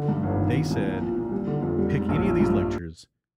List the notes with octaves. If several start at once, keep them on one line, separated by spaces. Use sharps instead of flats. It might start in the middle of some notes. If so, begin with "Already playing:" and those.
Already playing: D3
G2
G1
D#3
C3
C2
A#3
F3
A#2
G3
D3
F2
G3
G#2
A#1
F3
G2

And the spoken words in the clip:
They said, pick any of these lectures